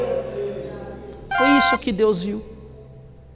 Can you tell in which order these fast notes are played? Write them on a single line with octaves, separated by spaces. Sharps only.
G5 F5 C6